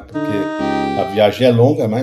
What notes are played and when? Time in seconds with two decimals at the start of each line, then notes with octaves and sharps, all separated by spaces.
0.15 D3 D#4
0.59 C#2 G4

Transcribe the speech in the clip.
Porque a viagem é longa, né?